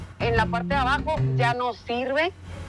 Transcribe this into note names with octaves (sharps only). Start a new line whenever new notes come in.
B1 E2
F3
C2
F#2
C3 D#3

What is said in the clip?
en la parte de abajo, ya no sirve,